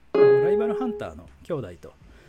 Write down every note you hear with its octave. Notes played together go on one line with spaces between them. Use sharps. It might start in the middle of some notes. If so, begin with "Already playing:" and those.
G#4